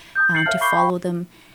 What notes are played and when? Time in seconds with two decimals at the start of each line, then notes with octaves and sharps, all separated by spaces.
0.15 A5 D#6 G6
0.33 G6 A6 C7 C#7 F#7
0.46 A#4 C#5 E5 F5 A5 F6
0.61 B5 C#6 D6 G6 C7 G7
0.75 F5 G5 B5 C#6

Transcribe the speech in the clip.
uh, to follow them.